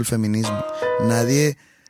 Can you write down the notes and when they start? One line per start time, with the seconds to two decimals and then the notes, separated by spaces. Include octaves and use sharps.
0.44 F3 D#4
0.82 B4 A6